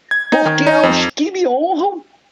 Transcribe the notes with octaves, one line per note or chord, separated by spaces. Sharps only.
G#6
D#4
D#3
D#4
F2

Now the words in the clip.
porque aos que me honram,